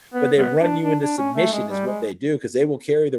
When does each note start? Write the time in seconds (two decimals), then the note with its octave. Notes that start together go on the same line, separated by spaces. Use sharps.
0.14 B3
0.38 B3
0.61 D4
0.83 D4
1.01 D4
1.18 C#4
1.36 A3
1.53 G#3
1.70 G3
1.87 G#3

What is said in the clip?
but they run you into submission is what they do because they will carry the